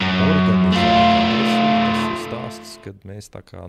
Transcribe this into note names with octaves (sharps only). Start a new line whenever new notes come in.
F#2
A3 F4